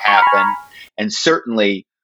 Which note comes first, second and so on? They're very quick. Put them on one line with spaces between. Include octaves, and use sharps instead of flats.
C#6 A#5 F6 B5 G#5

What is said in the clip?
happen. And certainly,